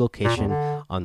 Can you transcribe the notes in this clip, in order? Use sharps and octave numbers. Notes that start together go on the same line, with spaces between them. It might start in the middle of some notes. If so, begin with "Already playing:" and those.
A#2
E2
D3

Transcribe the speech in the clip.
location on